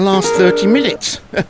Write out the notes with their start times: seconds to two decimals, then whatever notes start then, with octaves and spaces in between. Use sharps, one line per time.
0.13 G#4
0.24 A#4
0.35 D4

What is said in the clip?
last 30 minutes.